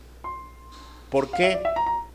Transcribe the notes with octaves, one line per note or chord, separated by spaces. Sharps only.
C6
F5
E5
D5
E5
A#5
A#5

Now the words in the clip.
¿Por qué?